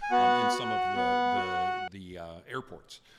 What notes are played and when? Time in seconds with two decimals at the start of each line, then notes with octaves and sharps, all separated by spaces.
0.03 G#5
0.11 B3 F#4 F#5
0.53 F#4
0.95 B3
1.36 F#4